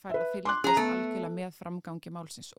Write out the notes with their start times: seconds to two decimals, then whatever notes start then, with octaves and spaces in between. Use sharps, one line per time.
0.10 B4 E5
0.45 C6 D6 F#6
0.64 C#4 G#4 A#5
0.77 A3 B3